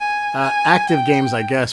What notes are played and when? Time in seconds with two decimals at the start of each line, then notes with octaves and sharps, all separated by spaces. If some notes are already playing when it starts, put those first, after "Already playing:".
Already playing: G#5
0.39 G#5
0.89 G5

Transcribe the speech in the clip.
uh, active games, I guess.